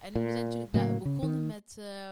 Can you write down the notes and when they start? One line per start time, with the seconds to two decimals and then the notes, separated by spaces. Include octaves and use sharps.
0.16 A#2
0.74 A2 C#3 F#3 A#3
1.05 C#3
1.23 D#3